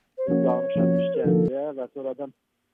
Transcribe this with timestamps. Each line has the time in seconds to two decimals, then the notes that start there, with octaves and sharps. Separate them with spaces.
0.18 C5
0.27 F3 A#3 C#4 F#4 C#5
0.75 F3 A#3 C#4 F#4
1.15 A#4
1.24 D3 F3 A#3 D#4 F#4 A4